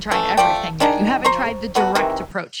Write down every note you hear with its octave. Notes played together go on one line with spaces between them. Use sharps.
E3 A3 C#4
F3 A3 D5 G5
D#3 D4 D#4 G#4
C5 A#5 C#6
F#3 A3 B3 F#4
C3 D#3 E3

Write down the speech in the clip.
tried everything yet. You haven't Nope. tried the direct approach